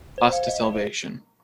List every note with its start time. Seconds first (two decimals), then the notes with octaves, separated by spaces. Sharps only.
0.18 C5
0.33 F5
0.48 D#5
0.63 C5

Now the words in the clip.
us to salvation.